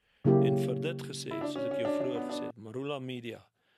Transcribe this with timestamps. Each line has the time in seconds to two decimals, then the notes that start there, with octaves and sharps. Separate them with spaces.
0.24 C#3 F#3 A#3 C#4 E4 G4
1.31 E4
1.41 D4
1.55 C#4
1.71 C#4
1.85 D4
2.01 D4
2.15 B3
2.30 D4